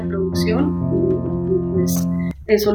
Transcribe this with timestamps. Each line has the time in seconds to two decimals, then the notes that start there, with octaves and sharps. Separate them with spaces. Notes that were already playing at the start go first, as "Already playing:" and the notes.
Already playing: F2
0.33 F2
0.80 C3
1.28 F3
1.74 F2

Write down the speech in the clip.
de producción y, pues eso